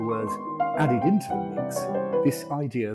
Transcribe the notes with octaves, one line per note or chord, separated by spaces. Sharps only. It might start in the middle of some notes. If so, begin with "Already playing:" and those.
Already playing: D#3 C6
C#6
G#3 B3
C6
D#3
F5
G#3 B3 E5
F5
C3 G5
E3 G3 F#5
C3 D5
C#5
E3 G3
C5
E3 B4